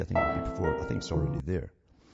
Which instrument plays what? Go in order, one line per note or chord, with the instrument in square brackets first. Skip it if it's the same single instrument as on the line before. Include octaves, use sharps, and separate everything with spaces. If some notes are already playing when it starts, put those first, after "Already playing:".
[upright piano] E3 A3 C4 E4 [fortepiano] E5
[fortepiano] A#4
[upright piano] E2 C#3 E3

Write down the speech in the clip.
I think it would be before, I think it's already there.